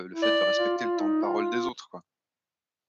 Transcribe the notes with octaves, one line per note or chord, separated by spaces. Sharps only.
E4
D5
F4
F4
D#4
F4